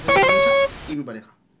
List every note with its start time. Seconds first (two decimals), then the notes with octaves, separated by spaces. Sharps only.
0.09 C#5
0.16 G4
0.23 C5
0.29 C#5